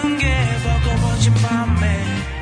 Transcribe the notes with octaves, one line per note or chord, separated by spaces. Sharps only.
D4
C#2
B2
C#2
A1
A2
A#3
E2
G2